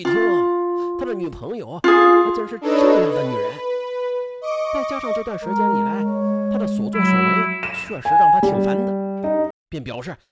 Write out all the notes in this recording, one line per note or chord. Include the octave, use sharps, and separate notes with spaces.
F4
F4 G#4
D4 D#4 A4 B4 C#5 D#5
B4
D#5 C#6 D6
G#3 A#4
C#5
F#3 E4
E7
G#5
G3
D#4